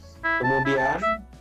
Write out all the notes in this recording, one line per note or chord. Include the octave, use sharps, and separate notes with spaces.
E4
A5
E4
A5
E5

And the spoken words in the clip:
Kemudian